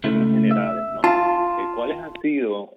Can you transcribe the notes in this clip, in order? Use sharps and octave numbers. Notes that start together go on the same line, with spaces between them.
C#2 A3 E4
E5
F4 A5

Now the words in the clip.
términos generales, ¿no? Eh, ¿Cuáles han sido